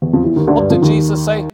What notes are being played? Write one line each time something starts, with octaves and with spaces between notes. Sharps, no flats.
E2 E3
F2 F3
E2 E3
D#2 D#3
D2 D3
G2 G3
F2 F3
D#2 D#3